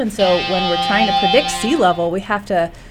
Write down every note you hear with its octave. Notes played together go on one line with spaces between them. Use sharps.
F3 G5